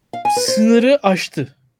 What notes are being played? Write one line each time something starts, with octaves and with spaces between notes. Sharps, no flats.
F5
G#5
B4
C5